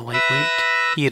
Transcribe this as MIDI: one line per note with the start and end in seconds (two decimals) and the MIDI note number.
0.13 0.93 71
0.13 0.93 76
0.13 0.93 88
0.13 0.93 94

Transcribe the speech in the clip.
lightweight. Here